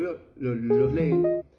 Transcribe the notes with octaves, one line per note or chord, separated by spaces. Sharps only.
G#4
D2
E3
F4
D#5